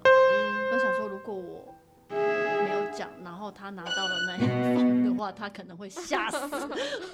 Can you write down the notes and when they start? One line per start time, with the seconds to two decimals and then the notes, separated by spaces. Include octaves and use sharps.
0.05 C5
2.13 G#4 E5
3.87 F#6
4.39 B2